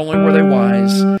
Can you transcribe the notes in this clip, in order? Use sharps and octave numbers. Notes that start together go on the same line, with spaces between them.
G3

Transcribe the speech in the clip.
only were they wise